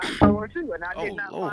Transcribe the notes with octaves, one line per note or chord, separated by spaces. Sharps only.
D2 G2 G#3